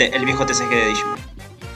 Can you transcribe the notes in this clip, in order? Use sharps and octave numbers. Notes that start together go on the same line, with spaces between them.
G4
G#4